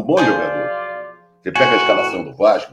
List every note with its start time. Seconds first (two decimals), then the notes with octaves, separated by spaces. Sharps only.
0.17 B1 F3 F4 G#4 C5 D5
1.55 A2 C3 E3 F#4 G#5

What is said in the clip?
bons jogadores. Você pega a escalação do Vasco,